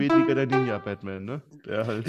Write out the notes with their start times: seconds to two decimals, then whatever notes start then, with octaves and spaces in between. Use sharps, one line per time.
0.10 E4
0.52 G4